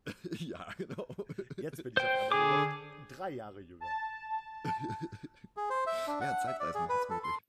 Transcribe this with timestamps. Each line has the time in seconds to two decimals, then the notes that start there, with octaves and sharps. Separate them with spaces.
1.97 C5 G5
2.32 D3 G#4 D6
3.80 A5
5.57 G#4
5.70 C5
5.87 E5
6.07 D4
6.21 F#5
6.47 E5
6.60 D5
6.74 G#4
6.89 B4
7.10 A4
7.24 C6